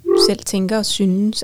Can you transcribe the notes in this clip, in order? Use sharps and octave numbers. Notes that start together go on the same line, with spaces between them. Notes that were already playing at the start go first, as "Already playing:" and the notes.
F4 G4 A4